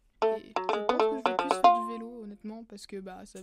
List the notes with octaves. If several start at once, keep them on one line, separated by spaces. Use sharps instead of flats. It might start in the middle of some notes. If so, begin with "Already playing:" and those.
A3
F#3
A3
G#3
B3
A3
F#3
F3
F#3
F4